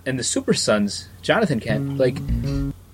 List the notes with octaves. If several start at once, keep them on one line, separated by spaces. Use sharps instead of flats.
C#3
A#1
C#3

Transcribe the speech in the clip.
and the Super Sons, Jonathan Kent. Like